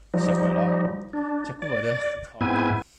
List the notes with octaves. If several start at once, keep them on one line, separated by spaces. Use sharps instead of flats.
F3 G3 D#4
D4
D5
G#2 B3 C4 E4 G#5